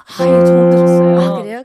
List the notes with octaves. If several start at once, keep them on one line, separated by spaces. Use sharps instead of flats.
F3 C4